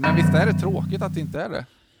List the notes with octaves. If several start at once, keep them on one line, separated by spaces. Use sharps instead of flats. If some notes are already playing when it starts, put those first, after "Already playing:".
G2 D#3 E3 F#3 B3 C#4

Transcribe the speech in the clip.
Men visst är det tråkigt att det inte är det?